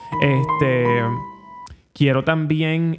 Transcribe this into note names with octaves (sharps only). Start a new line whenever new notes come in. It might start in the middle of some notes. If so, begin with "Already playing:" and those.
Already playing: A#5
D#3 B5
D#3
C6
E4
G3 B5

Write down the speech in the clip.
Este, quiero también...